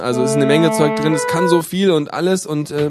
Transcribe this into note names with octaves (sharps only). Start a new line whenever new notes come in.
A3
B4